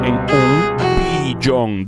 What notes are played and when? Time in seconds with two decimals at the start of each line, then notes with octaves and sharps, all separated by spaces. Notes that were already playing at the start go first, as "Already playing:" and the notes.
Already playing: C#2 B2 G3 C4
0.28 G#4
0.79 F2 C3 E3 F#4